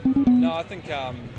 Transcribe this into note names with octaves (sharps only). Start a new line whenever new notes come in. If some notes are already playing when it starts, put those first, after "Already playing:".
C4
C#4
B3